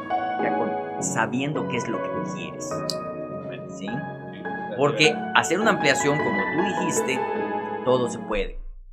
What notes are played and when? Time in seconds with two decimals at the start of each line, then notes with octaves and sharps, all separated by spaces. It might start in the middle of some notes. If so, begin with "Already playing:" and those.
Already playing: A2 E3 B3 D#4 C#5 C#6
0.10 F#5
0.39 A2 E3 B3 D#4 G#4 G#5
0.97 G#1 F#2 C#3 F#3
1.55 G#1 F#2 C#3 F#3 B4 B5
1.74 B4 B5
1.94 C#5 C#6
2.13 F#1 E2 D#3 F#3 A3
2.71 F#1 E2 D#3 F#3 A3 D#5 D#6
3.29 G#1 F#2 C#3 G#3
3.87 G#1 F#2 C#3 G#3 G#5 G#6
4.45 A2 F#3 A3 G#5 G#6
5.03 A2 F#3 A3 F#5 F#6
5.61 C#2 B2 F#3 A3 D#4 G#5 G#6
5.80 G#5 G#6
6.00 B5 B6
6.19 C#2 B2 F#3 A3 D#4 B5 B6
6.38 A5 A6
6.58 G#5 G#6
6.77 A2 G#3 D#4 B4 B5
6.96 A4 A5
7.16 G#4 G#5
7.35 A2 G#3 D#4 G#4 G#5
7.94 B1 A2 F#3